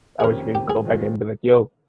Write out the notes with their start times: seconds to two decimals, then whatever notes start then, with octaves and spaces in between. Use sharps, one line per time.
0.20 G#4
0.24 F2 D#3 A#3 C#4 G4 A#4
0.55 G4
0.70 G#4
0.85 D#3 G#3 C4 F4